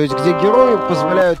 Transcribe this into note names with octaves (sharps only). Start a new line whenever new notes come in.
G3 C4
G#2
D#3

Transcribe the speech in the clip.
есть, где герою позволяют